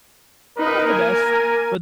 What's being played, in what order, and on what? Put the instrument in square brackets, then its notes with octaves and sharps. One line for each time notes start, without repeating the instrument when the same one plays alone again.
[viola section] D#4 B4 [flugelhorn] A#4
[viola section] A#3 G#5